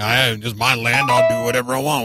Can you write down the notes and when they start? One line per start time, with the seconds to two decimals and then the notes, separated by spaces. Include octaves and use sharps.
0.94 G#5
1.01 D6
1.09 B5
1.17 E5